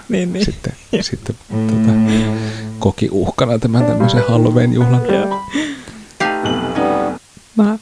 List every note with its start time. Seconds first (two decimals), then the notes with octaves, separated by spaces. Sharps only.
1.50 A2
3.80 D4
4.00 G2
4.16 B4
4.34 D#3
4.81 B3
5.09 G3
5.31 B5
6.20 A3 D#4 G4 B4 F5
6.43 F1 B1 F#7
6.75 G3 B3 C#4 D#4